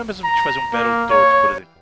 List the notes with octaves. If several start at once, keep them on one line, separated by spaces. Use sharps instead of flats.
A#5
A#3
C#5